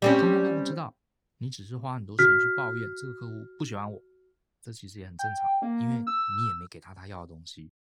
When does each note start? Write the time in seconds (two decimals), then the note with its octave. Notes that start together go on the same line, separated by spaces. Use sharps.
0.02 G3 C4 C#4
2.19 F#4 F6 B6
5.19 G5
5.62 A#3
6.07 E6